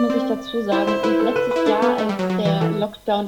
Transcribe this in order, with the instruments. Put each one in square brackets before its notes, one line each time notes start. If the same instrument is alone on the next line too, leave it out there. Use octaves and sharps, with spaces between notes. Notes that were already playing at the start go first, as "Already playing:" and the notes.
Already playing: [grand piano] D5
[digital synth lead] C4
[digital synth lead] E4 [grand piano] C5
[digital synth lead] E4 [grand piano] C5
[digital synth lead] E4 [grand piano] B4
[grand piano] A4
B4
[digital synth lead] E4 [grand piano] B4
[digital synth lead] D4 [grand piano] A4
[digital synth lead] B3
A3
G3
F#3
F#3
E3
[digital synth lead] E3 [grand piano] A4